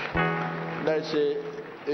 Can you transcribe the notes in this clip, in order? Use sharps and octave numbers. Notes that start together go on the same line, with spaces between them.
E2 E3 F#4 G#4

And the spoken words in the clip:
There's a,